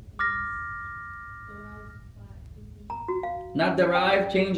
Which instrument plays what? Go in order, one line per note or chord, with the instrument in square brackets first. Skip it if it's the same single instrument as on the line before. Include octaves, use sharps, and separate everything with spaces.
[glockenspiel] D6 F6 A6 A#6
[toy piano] A#5
F#4
F5
C#4
G5
D5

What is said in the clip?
Not derived, change